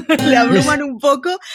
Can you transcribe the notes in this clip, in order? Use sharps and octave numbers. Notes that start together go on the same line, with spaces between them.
C4